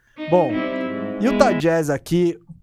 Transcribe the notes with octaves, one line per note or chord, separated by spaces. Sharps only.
D#4
G3 C4 E4
G#2
G#3 B3 E4